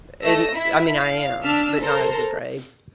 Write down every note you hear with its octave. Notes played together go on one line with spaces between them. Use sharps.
A3 D#5 E6 A#6
E4 B6
F5
D4 E6 F6 B6
A4 A#4 C5 A#5